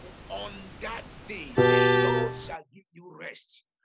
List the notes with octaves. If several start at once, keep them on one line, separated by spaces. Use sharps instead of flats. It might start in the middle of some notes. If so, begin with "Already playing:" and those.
B2 G4 A5